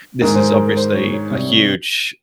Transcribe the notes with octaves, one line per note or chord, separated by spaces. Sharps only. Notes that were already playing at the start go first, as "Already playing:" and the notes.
G#2 D#3 G#3 A#4
C5
A#4
A#4
C5
C#5
C#5
C2 C3 G3 C#5
C#5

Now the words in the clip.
This is obviously a huge,